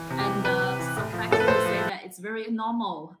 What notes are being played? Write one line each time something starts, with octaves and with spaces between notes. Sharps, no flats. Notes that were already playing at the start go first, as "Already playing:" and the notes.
Already playing: E3
C3
G4
E3
C3 B4
C3
E3
A2
F3
A2 A4
B4
A2 C5
F3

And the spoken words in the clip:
And mm. uh, some factory would say that it's very normal.